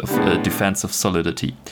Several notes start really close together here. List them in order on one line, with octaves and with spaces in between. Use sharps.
G3 D3 B3 A2 G#3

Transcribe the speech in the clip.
of uh, defensive solidity.